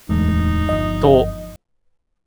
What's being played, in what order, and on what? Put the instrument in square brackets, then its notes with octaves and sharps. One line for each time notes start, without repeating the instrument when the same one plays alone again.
[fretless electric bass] D1 G#3 A3 [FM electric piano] E2 [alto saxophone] D#4
[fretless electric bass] G1 F3 [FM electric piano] D#5